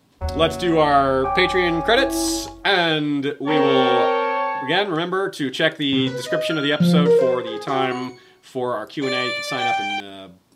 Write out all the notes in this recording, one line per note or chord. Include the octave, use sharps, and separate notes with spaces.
F#1 E2 F#3
C#4 G5 D6
E4
C4 A#4 C#5 G5 A5
C3
B4
D#5
F6
F3
A#4
C5
G#4
F#4
C#7
D5
G5